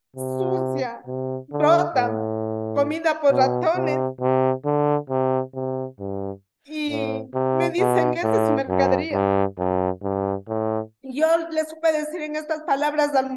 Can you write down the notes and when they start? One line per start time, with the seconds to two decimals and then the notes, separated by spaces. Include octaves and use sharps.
0.16 C3
1.07 C3
1.52 D3
1.96 A2
3.30 B2
3.76 C3
4.21 C3
4.65 D3
5.10 C3
5.54 C3
6.00 G2
6.90 A2
7.34 C3
7.79 B2
8.24 A2
8.68 F#2
9.13 G2
9.58 F#2
10.03 G2
10.48 A2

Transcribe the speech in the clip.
sucia, rota, comida por ratones. Y me dicen, esa es su mercadería. Yo le supe decir en estas palabras